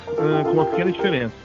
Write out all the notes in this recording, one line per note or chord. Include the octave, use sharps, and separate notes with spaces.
A#4
F4 A4
E4 G4
F4 A4
G4 A#4
F4 A4
G4 A#4